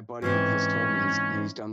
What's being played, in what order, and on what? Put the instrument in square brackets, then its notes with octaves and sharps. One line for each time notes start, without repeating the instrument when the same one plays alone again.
[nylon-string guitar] G#2 E3 C4 [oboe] C#4